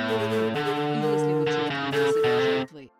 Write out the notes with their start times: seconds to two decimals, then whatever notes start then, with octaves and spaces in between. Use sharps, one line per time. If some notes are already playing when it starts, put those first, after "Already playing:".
Already playing: A2
0.09 A4
0.19 G#4
0.30 A4
0.54 D3 A4
0.65 G#4
0.75 A4
1.01 A#4
1.47 D3
1.70 C#3
1.93 C#3 A4
2.24 B2
2.39 C3